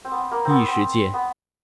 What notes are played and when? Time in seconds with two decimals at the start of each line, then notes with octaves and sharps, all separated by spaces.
0.05 C4
0.12 B3
0.31 A#3
0.45 B3 C4
0.68 C4
1.14 B3